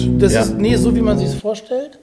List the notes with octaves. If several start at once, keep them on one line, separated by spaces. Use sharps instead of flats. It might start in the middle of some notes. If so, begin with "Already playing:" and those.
Already playing: B1 B2
A1 A2
B1 B2
C#2 C#3